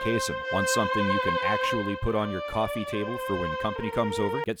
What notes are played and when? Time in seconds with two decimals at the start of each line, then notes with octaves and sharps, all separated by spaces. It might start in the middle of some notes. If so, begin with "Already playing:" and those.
Already playing: C5
0.44 C5
2.10 D5
2.93 C5
3.75 A#4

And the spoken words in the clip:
CASON. Want something you can actually put on your coffee table for when company comes over? Get